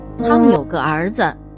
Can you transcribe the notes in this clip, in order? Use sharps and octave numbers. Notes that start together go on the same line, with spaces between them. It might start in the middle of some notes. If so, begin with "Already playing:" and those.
A#3